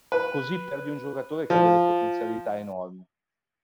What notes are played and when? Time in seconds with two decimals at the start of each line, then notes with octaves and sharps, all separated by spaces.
0.12 B4
1.50 F3